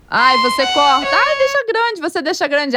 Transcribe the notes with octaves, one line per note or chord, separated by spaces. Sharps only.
C6
F#5
C#5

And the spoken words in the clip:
Ai, você corta. Ai, deixa grande, você deixa grande.